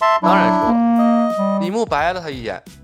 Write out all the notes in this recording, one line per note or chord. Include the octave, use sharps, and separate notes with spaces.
E5 A5 C6
F#3 D4 E4
A#3
D#5
G3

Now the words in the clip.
当然是我。”李牧白了他一眼